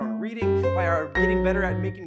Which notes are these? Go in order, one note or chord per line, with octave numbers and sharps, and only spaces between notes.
A3
F#2 G3
C5
A#1 F#3 A#6
G#2